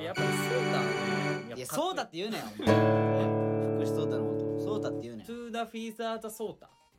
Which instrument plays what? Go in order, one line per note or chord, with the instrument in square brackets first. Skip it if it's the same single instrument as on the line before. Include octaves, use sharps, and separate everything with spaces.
[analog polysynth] D3 G3 F#4 F#6 C#7 D7
[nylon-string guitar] A2 D3 D#4 B4 C#5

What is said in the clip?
えやっぱねソータはねいやかっこそうだって言うなよお前。おいえ 福士蒼太のこと。そうだって言うなよ。トゥーダフィーザータソータだ